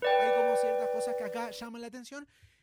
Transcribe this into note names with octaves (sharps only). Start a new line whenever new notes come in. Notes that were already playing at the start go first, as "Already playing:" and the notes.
B4 D5 G5